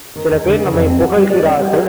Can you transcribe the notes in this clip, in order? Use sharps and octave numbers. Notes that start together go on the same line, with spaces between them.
D#3
E2
D3
C#3
F2
C4
F#4
G3
D5
C#4
G3
G#4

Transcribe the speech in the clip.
சில பேர் நம்மை புகழ்கிறார்கள்